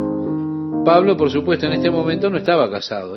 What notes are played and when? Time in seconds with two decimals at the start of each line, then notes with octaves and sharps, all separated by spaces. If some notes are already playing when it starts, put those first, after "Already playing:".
Already playing: F2 D#3 G#3 C4
0.26 D#3
0.72 A#3 D#4
1.19 F2
1.65 C3 F3 C4 D#4
2.11 G3